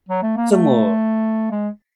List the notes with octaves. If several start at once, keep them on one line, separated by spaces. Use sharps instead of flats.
F#3
A3
A#3
A3
G#3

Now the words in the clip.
这么